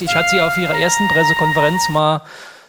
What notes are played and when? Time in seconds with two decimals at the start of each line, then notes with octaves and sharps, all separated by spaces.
0.07 F5
0.72 A#5